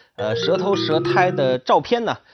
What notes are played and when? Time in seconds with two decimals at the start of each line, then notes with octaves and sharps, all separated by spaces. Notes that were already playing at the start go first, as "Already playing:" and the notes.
0.19 A#2 B4
0.31 A#4
0.37 F3
0.43 G4
0.55 G#3 F#4
0.73 A#2 E4
0.91 C#3 F4
1.05 F4
1.10 C#3 F#4
1.28 G3